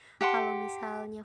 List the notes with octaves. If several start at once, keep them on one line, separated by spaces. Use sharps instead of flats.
G4 F#5 A5 C6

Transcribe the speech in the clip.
Kalau misalnya